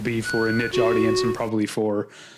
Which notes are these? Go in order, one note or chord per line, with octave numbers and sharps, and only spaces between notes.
F#6
F#4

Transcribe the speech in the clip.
be for a niche audience and probably for